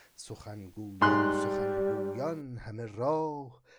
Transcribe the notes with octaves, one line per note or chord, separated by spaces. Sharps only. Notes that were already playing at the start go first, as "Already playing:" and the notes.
G#2 G3 C6 F#6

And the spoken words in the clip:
سخنگویان سخنگویان همه راه